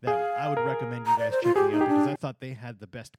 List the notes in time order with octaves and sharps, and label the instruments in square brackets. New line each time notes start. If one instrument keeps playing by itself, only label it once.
[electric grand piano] G#4 [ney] F5
[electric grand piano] A#4
[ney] A#5
D5
C5
F4
[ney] G4 [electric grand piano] G#4
[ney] D#4
[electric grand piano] G4
[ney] D4